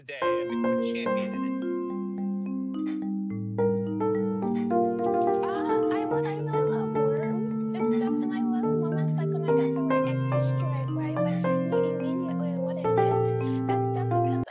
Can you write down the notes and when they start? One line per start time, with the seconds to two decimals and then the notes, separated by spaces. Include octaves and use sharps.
0.22 F4 C5
0.50 A#3
0.64 C5
0.78 A#4
1.06 G3 C5
1.34 C4
1.62 F4
1.90 G3
2.18 G3
2.46 C4
2.74 D#4
3.02 G3
3.30 A2
3.58 G3 A#4
3.87 D#4
4.00 A4
4.15 G3
4.42 A#3 G4
4.70 F4 A#4
4.99 F4 A#4
5.06 G4
5.14 F4
5.27 G4 A#4
5.55 D#4
5.69 A4
5.83 D#4
6.11 D3 A#4
6.40 D3
6.53 A4
6.67 A3
6.95 D3 A4
7.23 A3
7.51 A3
7.80 A#3 A4
8.07 D4
8.36 A#3
8.63 D#3 A4
8.92 D#3
9.20 G4
9.48 C4 A#4
9.76 C4
9.90 C5
10.04 C3
10.32 C3 D5
10.60 C3
10.88 D#4
11.16 F3 D5
11.44 C4 C5
11.72 A#4 C5
12.00 C4
12.29 F3
12.57 C5
12.84 A#2 A4
12.98 G4
13.11 A#2 A4
13.41 C4
13.69 A#2 G4
13.97 A#2
14.11 F4
14.25 C4